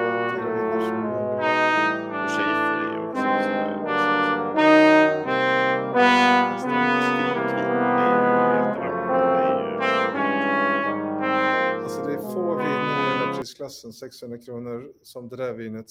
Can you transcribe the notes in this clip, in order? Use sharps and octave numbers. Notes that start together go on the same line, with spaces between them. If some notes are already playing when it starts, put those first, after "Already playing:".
Already playing: A#2 G3 A#3 F#4
A2 F#3 A3
F4
B2 G#3
D#4
A2 E3 G3
D4
A2 E3 A3
G2 D#3 G#3 C4
G2 D3 F#3 A#3 D4
F#2 D#3 F#3 D#4
C3 D#3 G3 A#3 C4
A#2 G3 A#3 B3
C#3 F#3 A#3 B3
C3 E3 G3 A#3
B3
C3 F3 G#3
F#2 C#3 F3 A3
C4
A2 E3 G3 A#3
C4
G2 E3 G#3 C#4
G#2 D#3 G3
C4
G#2 F3 A#3
B2 G#3
B3
C#3 F3 G#3